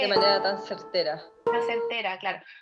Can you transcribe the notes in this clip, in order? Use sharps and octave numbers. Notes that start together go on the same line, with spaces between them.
A4
A#4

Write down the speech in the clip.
De manera tan certera. Tan certera, claro.